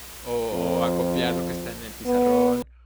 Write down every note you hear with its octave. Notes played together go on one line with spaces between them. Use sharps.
F2
B3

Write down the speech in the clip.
o, o a copiar lo que está en el pizarrón